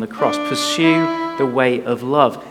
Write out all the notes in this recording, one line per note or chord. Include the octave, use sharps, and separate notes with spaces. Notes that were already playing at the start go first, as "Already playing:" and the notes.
D4
E4